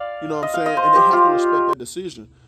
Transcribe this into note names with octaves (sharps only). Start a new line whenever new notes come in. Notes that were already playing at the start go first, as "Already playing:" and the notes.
Already playing: D5 F5
D#5
F5
D#5
C5
G4
F4